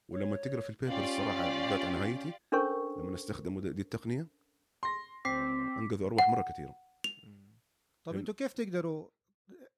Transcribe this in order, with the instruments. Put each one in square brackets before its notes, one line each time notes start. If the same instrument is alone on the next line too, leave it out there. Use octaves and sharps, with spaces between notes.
[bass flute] C#5
[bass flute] C#4 [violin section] F4 G4 D5
[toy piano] C#4 D4 A4 A#4 C5 C#6
[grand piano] C6 A#6
[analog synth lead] C4 [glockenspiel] D6 B6 [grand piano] C7
[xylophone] F#5
F7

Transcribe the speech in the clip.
ولما تقرأ في البيبرز صراحة بالذات عن هايتي لما استخدموا دي التقنية آه انقذوا أرواح مرة كثيرة. لأن- أنتوا كيف تقدروا